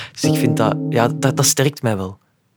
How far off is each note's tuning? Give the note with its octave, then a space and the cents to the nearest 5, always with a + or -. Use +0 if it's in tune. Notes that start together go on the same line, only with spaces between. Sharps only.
D#3 -10 C#4 -45 A4 +0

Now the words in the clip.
Dus ik vind dat, ja, dat, dat sterkt mij wel.